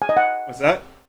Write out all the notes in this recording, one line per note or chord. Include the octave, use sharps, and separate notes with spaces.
G#5
D#5
F#5